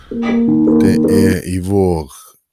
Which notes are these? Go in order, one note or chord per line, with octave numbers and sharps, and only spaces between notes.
A#3
A#3
D#3
A#3
D#3
A#3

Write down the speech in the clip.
Det er i vår